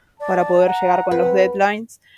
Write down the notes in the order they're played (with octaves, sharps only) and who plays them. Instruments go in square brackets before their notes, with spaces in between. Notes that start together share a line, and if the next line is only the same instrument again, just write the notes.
[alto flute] D5 [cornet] A5
[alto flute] F#5 [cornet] A#5
[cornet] C4 [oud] B4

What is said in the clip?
para poder llegar con los deadlines.